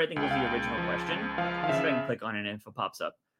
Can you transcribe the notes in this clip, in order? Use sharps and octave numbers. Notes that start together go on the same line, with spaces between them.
C#2
G5
F5
G5
C#2
F3
C#2
F3 F5
F5
C#3 E5